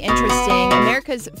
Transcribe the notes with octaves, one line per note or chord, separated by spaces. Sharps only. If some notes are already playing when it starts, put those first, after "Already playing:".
B2
B3
B3
B2